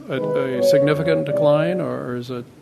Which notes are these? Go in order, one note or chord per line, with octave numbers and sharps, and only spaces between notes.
C3 D#3 G#3 B4
B2 G3 B3 C#5
F2 D3 F3
C3 E3 G#3 D5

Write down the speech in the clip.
A, a, a significant decline, or is it?